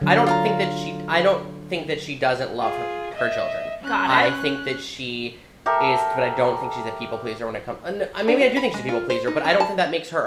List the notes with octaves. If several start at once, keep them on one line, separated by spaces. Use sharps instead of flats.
D3 F#3
F4 F5 A#5
F4 G#4
D#5 E5
C#4 F#6
G4 A4 A#4 E5
D4
F#4
B5
G#3
F4
C5
D#4
C#4
A5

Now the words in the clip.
I don't think that she. I don't think that she doesn't love her her children. Got it. I think that she is, but I don't think she's a people pleaser when it comes. Maybe I do think she's a people pleaser, but I don't think that makes her